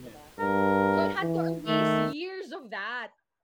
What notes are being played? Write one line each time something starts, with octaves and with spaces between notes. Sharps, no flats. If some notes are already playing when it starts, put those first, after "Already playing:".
G2 A#4
E3
D#3 A3